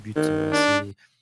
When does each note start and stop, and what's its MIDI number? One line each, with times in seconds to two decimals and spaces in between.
0.16 0.61 51
0.52 0.78 62